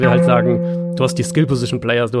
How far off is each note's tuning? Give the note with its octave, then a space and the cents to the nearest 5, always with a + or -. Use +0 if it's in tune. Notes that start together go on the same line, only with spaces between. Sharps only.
F3 -20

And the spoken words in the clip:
wir halt sagen, du hast die Skill Position Players, du